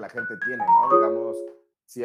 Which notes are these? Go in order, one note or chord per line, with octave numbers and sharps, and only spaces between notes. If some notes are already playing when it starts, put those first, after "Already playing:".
F#6
G#6
G#5
A#5
B5
C#6
F4 G#4 C#5 D#6